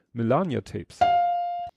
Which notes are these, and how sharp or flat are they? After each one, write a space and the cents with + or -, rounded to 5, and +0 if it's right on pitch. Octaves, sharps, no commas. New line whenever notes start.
F5 +5